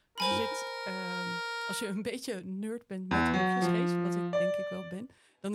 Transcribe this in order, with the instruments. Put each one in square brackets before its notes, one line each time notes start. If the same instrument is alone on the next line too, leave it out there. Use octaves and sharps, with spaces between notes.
[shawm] A#4 [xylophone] C5 G#5 B5
[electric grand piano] E2
F#3
F3
D5